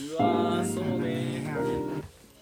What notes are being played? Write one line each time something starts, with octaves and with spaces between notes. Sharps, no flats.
G#2 G3 A#3 F4 F5
A#2 G3 D4 F4
C3 D#3 G3 D4 F4 A#4